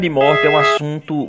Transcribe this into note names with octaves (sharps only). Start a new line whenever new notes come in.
G#4 E5